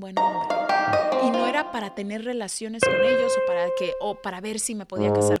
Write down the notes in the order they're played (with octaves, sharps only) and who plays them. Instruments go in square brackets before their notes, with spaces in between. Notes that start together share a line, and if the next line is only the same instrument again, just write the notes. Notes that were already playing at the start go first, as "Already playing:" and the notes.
[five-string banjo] A#5
F5
G4
D#5
C4
F4
[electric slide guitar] C5
[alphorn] G#2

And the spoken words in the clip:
buen hombre. Y no era para tener relaciones con ellos o para que o para ver si me podía casar